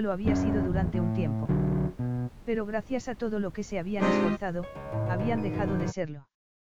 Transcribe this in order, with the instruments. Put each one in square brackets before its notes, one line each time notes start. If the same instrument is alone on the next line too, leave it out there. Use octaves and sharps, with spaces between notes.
[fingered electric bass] D#1 F#2 G#3 C#4
G#1 E2
A2
B1 D3 F#3
B2
[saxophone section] G#2 C3 D4 [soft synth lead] G#3 [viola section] F4 G4 D#5
[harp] C#5
C#2
A2
B2
G#1
D#7
F#2
G4
G#1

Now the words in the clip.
lo había sido durante un tiempo. Pero gracias a todo lo que se habían esforzado, habían dejado de serlo.